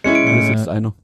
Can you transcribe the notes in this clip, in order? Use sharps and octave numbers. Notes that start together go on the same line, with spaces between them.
G#3 C#4 E4 C#7
D7
C#7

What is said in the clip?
Hier Äh, sitzt einer.